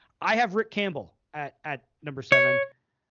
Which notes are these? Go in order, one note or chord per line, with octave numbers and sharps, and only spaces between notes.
C#5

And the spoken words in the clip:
I have Rick Campbell at at number seven.